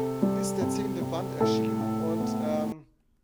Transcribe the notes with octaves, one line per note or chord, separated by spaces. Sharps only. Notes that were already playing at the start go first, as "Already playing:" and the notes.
Already playing: C3 A4
G3
C3
C3
A2 A4
A2
B3